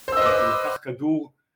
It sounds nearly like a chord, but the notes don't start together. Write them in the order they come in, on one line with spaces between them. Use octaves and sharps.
C5 E6 D#5 B4 D6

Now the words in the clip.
הוא, הוא לקח כדור